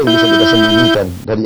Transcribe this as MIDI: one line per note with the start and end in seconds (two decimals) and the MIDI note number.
0.07 0.94 64
0.07 0.94 91